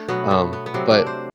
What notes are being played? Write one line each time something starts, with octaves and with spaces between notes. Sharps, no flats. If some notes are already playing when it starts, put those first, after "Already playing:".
Already playing: A3 D4
B2 F#3 B3
A3
B3
B3
C3 F#3 C4
D4
C5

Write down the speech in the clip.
Um, but